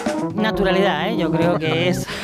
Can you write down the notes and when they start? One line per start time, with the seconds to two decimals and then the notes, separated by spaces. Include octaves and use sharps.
0.14 D#4
0.22 E3 E4
0.38 F#3 F#4
0.54 F3 F4
0.70 F3 F4
0.85 F#3 F#4
1.01 F3 F4
1.12 D#4
1.17 E3 E4
1.33 D#3 D#4
1.49 D3 D4
1.65 C3 C4
1.81 F#3